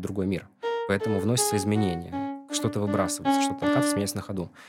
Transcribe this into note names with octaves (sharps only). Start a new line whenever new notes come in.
A#4
A4
G#4
F#4
C#4
D4
D4
C#4
D4